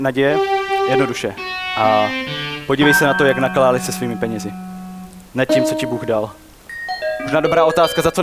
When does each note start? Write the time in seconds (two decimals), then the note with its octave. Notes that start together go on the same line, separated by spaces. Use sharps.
0.23 G4
1.38 F#4
1.84 C4
2.27 D3
2.82 F#3 A#5 G6
5.49 D#4
6.69 A#6
6.89 F#5
7.02 D#5
7.20 C#4
7.45 B4
7.70 G#6
7.84 C#5